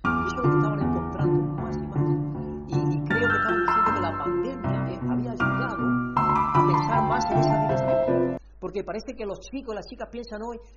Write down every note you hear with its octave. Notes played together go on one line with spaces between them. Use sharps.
E2 D6 F6
D3 F3
E2
D3 F3
D2
D3 F3
D2
D3 F3
G2 F6 A6
F6
E6 G6
F3 E6 G6
C6 E6
G2 C6 E6
F3
C2
B2
C2 D6 F6
B2
D2 C6 E6
C6
B5 D6
D3 F3 B5 D6
A5 C6
D2 G5 B5
F5 A5
D3 F3 E5 G5
F5 A5
C2 C5 E5
C5 E5
E5
C3 F3 B4 D5